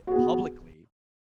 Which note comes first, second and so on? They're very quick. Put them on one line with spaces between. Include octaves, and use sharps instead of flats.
F#4 G#4 B3